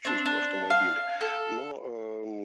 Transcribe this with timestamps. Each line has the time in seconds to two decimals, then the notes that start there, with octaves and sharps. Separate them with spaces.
0.05 C4 D4
0.26 D4
0.70 F5
1.21 A4